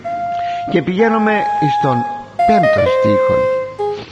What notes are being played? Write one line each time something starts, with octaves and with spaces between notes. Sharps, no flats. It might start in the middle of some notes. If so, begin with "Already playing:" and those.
F5
G#5
F5
D#5
D5
C5
G#4